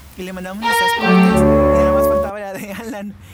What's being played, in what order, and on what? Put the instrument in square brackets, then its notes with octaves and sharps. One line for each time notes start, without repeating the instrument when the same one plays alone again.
[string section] A#4
F#3 A3 G4
[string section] D2 [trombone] C#5